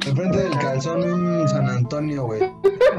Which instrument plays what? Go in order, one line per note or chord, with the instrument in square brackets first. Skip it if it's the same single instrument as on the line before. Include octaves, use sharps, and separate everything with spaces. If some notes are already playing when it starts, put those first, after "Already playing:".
Already playing: [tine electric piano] G3 C4 D#4
[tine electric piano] D3 F3 A#3 [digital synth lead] D#5
[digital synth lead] C#5
C5
B4
C5
C5
C#5
D5
D#5
[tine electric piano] D3 G3 C4
[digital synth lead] F5